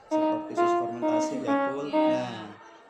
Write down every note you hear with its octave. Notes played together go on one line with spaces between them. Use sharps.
D#4
F4
D#4
C#4
D#4